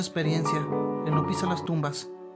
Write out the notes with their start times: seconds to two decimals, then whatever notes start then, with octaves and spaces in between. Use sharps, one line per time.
0.24 D3 G#3 B3
0.45 A#5 D6
0.68 D3 G#3 B3
1.12 F#2 D3 F3 A#5 D6
1.24 A#5 D6
1.35 A#5 D6
1.46 G#5 B5